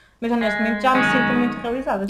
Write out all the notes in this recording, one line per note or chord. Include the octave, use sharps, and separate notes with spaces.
G#3
F#2 D#3 G#3 C#4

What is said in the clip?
Mas neste momento já me sinto muito realizada.